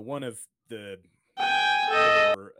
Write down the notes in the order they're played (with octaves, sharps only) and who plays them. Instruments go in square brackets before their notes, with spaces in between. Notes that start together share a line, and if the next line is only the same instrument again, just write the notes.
[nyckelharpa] G5 G#5
A4 D#5